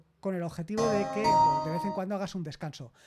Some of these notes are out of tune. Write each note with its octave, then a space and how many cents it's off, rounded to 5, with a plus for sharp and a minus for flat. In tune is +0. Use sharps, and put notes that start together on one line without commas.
C4 +35 D#5 +0
D#4 +0 A#5 +0